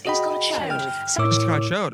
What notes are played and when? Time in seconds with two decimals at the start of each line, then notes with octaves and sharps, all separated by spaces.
0.05 F#4 G#4 D#5 F#5 G5 B5
0.70 G5 F6
1.18 A2 E4 A#4 C#5 D6 E6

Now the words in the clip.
He's got a chode. Chode. So she got showed.